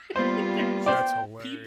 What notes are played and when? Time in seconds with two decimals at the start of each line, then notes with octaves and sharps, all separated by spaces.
0.16 G3 A#3 B3 F4 C5
0.86 C5 D5 G5